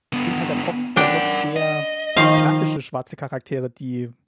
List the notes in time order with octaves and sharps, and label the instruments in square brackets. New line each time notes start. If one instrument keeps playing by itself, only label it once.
[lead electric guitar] D3 B3
[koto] D4 G5 [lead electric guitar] A#4 F#5
[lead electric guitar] D#5
[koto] D#3 F3 F5